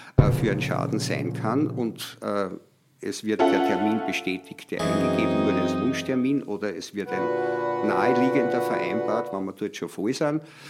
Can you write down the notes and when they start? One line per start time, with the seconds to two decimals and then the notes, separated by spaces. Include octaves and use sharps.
0.18 A#2 C#3 F3 A#3
3.39 C#4 F4 A4 E5 F#5
4.79 F#2 E3 G#3 C4 D#4
7.06 A#2 D3 F#4 B4 F#5